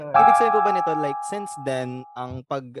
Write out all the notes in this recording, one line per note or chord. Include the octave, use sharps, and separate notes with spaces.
F5 G5 G#5 D6 E6